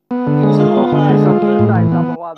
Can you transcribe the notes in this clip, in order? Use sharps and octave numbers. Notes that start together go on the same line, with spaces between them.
B3
D3
G#3
F4
B3
D3
G#3
F4
G#3
A2
E3
B3